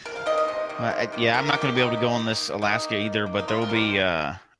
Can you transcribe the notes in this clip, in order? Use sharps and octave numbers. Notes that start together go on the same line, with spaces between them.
C3 A#4
F5
D#3 A#3 D#5
D#5
C3
D#3 A#3
C3
D#3 G3 A#3
C3 A#4
G4
D#3 G3 A#3
G4
D#3 D#4
A#3
D#3
A#3
D#3 D#4
A#3
D#3
A#3
D#4
C3 F4
A#4
D#3 G3
G4